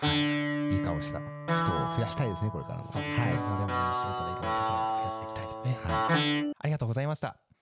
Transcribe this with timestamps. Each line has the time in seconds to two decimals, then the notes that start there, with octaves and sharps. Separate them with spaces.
0.02 D3
1.48 E3
2.96 D3
3.31 B2
3.68 B2
4.42 A2
5.89 A2
6.09 E3
6.14 D3